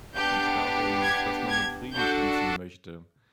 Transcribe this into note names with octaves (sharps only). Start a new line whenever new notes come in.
B3 D4 G4 G6
G#6
G#6
D4 F#4 A4 G6